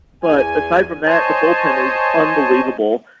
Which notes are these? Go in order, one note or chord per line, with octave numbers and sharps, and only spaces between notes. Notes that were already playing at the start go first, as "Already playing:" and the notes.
E2 G#5
C5 C#5 D#5 G#5 A5